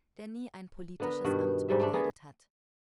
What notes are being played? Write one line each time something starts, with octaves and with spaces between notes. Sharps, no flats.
D3 B3 A#4
G2 B2 D#3 F#4
G#2 G3 E5
A3 D4
A3 B3 G#4 A#4